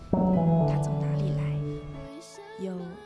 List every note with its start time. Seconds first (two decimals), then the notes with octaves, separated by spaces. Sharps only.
0.13 F#3
0.37 E3
0.60 D3